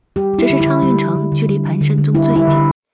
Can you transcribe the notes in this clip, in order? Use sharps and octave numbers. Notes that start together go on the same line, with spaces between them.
G3 G4
G3
E4
D3
E4
D3
G3
G3
D3
D3
G3
G3
D3
D3
G3 E4
G3
E4
D3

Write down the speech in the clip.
只是昌运城距离盘山宗最近，